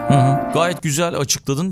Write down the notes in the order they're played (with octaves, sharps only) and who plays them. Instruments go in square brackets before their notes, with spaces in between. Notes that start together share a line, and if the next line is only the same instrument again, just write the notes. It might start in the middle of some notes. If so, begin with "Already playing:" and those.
Already playing: [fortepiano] A#2 D4
F3
C3